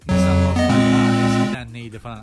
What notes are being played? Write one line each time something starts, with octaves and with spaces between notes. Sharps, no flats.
F2 F#3
B3 D#5
A#2 G#3 C4